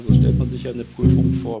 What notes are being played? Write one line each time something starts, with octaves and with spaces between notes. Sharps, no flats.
D2 C3 F#3 B3
E2 C3 F#3